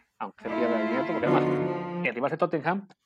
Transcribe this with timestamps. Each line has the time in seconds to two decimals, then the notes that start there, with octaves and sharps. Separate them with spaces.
0.44 A3 E4 F4
1.24 D3 F3 B3 D#4 F4 F#4
1.57 F3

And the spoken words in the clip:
aunque se pierda de inmediato, porque además el rival de Tottenham,